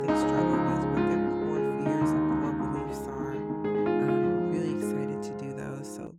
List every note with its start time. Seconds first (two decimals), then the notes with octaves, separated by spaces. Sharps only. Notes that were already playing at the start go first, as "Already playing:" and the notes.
Already playing: C#3
0.08 C#2 D#4
0.22 C#3
0.37 F3 D#4
0.53 C#2
0.68 C#2
0.82 C#3
0.97 G#2 F4
1.13 G#3
1.27 G#2
1.42 G#3
1.56 C#3
1.71 G#3
1.86 D#3 D#4
2.01 D#2
2.15 D#2
2.30 C#2
2.45 C#2
2.60 C#2
2.74 G#3 G#4
2.90 G#3
3.05 G#3
3.19 D#3
3.34 G#3
3.50 D#3
3.64 G#2 G#4
3.75 G#2 G#4
3.86 F4
3.94 G#2
4.08 G#3 F4
4.23 F2
4.38 F2
4.53 G#2
4.68 G#2
4.82 G#3